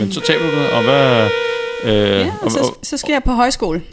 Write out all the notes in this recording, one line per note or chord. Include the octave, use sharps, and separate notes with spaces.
A#4 B4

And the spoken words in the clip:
men så taber du det, og hvad... Øh, Ja, og så, så skal jeg på højskole.